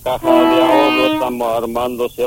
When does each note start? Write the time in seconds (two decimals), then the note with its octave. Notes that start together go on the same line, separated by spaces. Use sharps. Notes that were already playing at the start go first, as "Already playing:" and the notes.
0.23 B2 E4
0.68 D#4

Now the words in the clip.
caja de ahorro, estamos armándose